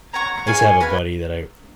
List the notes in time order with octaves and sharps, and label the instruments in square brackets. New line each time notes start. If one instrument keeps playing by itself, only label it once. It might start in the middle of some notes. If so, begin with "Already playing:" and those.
[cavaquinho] C#5 F#5 C#6 [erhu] A#5
[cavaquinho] G#4 C#5 F5 [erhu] G#5
[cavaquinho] F#4 B4 F5 G#5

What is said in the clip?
I used to have a buddy that I,